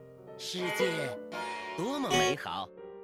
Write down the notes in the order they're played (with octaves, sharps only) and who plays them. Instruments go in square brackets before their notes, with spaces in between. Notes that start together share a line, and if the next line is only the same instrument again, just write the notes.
[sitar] B2 G#3
[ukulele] B4
[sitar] F#2 F4
[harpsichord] C#4 F#4